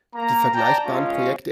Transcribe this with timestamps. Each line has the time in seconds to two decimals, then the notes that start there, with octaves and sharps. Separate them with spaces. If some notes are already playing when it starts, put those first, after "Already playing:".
0.15 A#3 A#5
0.55 D5 G5 A5 A#5
0.86 G#3 C#4 F4